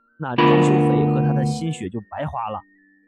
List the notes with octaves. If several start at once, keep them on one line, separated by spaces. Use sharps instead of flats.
D2 B3 D4 F4 A#4 B5